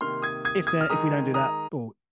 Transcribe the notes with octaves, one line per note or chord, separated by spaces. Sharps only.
C3 D#3 A#3 C6 F6
D#6 G#6
D#6 G#6
D#6 G#6
F6
D#3 G#3 A#5 D#6
A#5 D#6